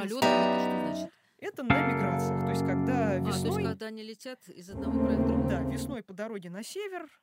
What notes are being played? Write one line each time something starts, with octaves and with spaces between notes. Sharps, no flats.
F#2 B3 D#4 G4 D5 E5 A#5
F#2 C#3 A#3 A4 F5
D#2 C#3 A3 A#3 C4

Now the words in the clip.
На пролетах это что значит? Это на миграциях. То есть, когда весной... А, то есть, когда они летят из одного края в другой. Да, весной по дороге на север,